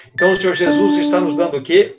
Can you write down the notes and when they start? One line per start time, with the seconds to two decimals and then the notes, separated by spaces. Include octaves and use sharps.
0.18 A6
0.66 D4